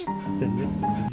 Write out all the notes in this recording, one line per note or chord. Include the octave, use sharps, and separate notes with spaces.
G3 A#5
G2
G3
D#2
G#2 G#5